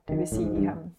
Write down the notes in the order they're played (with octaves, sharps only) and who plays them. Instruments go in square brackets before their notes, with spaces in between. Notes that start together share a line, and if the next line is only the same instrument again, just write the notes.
[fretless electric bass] D#3
A2
G#2
G2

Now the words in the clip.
Det vil sige, at de har